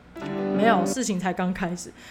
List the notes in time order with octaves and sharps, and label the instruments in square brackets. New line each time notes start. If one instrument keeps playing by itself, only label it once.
[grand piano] E4
[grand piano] D3 D4 [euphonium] G3
[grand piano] B3
C#3 C#4
B3